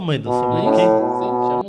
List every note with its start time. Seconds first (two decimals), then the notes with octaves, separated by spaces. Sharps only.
0.27 B2
0.64 A2
1.01 B2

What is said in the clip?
mãe, da sua mãe Isso, que, sim, chama